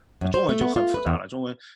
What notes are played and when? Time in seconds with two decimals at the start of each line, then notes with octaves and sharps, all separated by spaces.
0.21 F#2
0.34 C5
0.49 A3
0.61 B3
0.76 F4
0.94 B4
1.06 E2